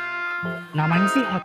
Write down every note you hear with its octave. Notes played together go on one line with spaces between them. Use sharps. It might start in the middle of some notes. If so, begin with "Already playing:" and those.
Already playing: F4
F4
D#4